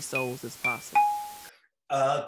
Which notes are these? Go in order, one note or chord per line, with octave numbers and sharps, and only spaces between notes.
D#7
D7
G#5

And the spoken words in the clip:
souls as possible? Uh,